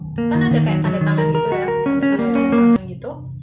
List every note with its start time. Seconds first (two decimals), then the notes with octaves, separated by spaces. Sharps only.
0.18 A#3
0.35 D#3
0.51 D#3
0.68 F#3
0.85 F#3
1.01 D#3
1.18 A#4
1.35 A#4
1.52 F#4
1.68 A#4
1.86 C#4
2.03 C#4
2.19 A#3
2.35 C#4
2.52 A#3